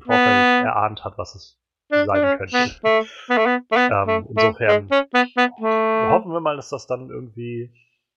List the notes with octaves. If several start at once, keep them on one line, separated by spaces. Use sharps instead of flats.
B3
D4
D4
C#4
B3
A3
B3
A3
B3
A3
B3
A3
A3
G#3
C#4
B3
B3
A3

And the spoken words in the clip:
Vorfeld erahnt hat, was es sein könnte. ähm, insofern hoffen wir mal, dass das dann irgendwie